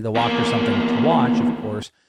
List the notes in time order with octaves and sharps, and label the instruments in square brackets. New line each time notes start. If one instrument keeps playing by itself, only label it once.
[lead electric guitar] E2 A#3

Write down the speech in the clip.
The walks are something to watch, of course,